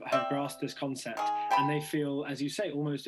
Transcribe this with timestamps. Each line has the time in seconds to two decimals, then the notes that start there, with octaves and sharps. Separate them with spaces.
0.12 C4 D5 E5 G5
1.17 D#3 G#4
1.51 G4 G5 A5 B5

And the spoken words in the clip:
have grasped this concept and they feel as you say almost